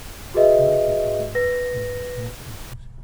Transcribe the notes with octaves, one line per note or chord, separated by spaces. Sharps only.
F#4 G#4 B4 D#5 E5
B4 A#6